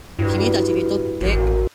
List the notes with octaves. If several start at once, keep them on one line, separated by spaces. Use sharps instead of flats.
G2 E4 F#4 B4
A1 F#4 A#4